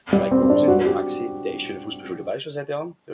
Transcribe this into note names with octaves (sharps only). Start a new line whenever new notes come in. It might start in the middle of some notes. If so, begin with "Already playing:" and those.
G3
C4
C4
D4
F#4
G4